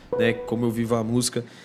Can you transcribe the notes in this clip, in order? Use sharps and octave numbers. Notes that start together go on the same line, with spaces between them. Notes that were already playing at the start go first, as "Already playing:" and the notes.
B4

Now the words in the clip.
né, como eu vivo a música,